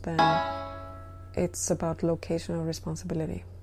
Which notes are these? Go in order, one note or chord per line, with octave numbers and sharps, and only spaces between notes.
C#4 E4 G#5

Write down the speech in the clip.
then it's about locational responsibility.